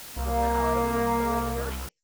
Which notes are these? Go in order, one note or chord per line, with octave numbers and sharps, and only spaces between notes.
C2 A#3